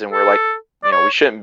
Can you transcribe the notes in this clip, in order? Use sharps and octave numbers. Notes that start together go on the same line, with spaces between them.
A4
D5
C#5